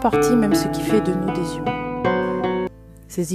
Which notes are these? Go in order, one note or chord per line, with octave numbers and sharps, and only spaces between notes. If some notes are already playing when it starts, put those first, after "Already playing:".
Already playing: C4
D3
E3
E3
B3
B3
F#3 C5
F#3